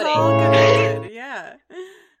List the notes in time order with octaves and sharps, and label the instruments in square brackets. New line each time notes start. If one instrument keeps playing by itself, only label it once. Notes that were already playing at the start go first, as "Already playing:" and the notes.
[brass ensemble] A2 C#3 C#5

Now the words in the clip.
It is all connected. yeah.